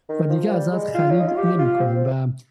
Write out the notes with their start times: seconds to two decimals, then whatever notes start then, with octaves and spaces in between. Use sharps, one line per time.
0.09 D#3
0.30 F3
0.52 G3
0.72 G#3
0.95 F4
1.11 C#4
1.20 D#4
1.27 F4
1.37 G4
1.58 F4
1.80 C4